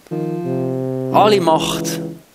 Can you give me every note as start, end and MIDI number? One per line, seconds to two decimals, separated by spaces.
0.11 0.38 51
0.11 0.87 53
0.45 1.44 48
1.12 1.33 43
1.44 2.13 37
1.44 2.14 52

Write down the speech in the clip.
Alle Macht.